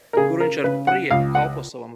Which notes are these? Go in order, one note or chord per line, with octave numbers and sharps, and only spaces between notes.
A#4
C#3 G#4
A#4
C#3 B4
F#5
C#2 F5
F#5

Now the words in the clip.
kur viņš ar prieku kalpo savam